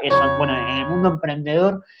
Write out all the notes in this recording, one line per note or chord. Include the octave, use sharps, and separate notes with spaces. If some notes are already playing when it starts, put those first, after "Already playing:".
F2 C#3 F3 C#5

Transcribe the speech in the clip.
es, bueno, en el mundo emprendedor